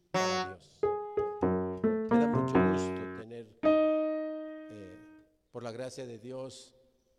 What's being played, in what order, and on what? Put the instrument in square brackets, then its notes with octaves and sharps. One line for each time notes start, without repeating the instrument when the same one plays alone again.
[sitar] F#3
[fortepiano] G#4
G#4
F#2
A3
A#3
C3
F#2
[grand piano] D#4 D#5